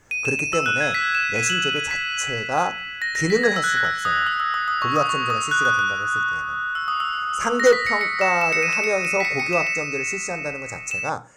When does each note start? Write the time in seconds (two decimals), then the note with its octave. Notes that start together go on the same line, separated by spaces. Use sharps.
0.11 D#7
0.25 E7
0.39 D#7
0.53 E6
0.66 F#6
0.80 G#6
0.94 B6
1.15 E7
1.36 D#7
1.50 F#7
1.63 F#7
1.77 D#7
1.91 B6
3.02 A#6
3.15 A#6
3.30 B6
3.43 G#6
3.56 E6
3.64 F#6
3.77 F#6
3.85 E6
4.05 D#6
4.27 E6
4.40 E6
4.54 D#6
4.68 D#6
4.82 C#6
4.96 D#6
5.09 C#6
5.30 D#6
5.51 F#6
5.65 F#6
5.79 F#6
6.75 E6
6.88 D#6
7.00 E6
7.60 A#6
7.73 B6
7.87 C#7
8.01 C#7
8.21 E7
8.41 E7
8.53 C#7
8.63 D#7
8.73 E7
8.84 C#7
9.05 D#7
9.20 B6
9.25 C#7
9.40 C#7
9.53 E7
9.67 E7
10.91 E7